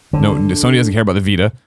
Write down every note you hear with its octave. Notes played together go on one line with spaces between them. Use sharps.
D3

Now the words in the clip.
No, Sony doesn't care about the Vita.